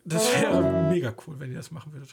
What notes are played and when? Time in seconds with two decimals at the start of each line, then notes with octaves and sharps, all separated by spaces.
0.13 A3
0.23 B3
0.32 C#4
0.41 D4
0.50 F#2 E4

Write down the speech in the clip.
Das wäre mega cool, wenn ihr das machen würdet.